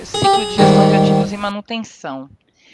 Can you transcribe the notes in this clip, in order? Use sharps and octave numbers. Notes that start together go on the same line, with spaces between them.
G#4
G4
G#4
G#2 D#3 G3